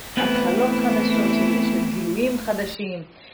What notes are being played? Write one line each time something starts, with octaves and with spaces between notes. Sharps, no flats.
E3 A3 B3 C4 E4 B4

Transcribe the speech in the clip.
התחלות חדשות, של, של גילויים חדשים.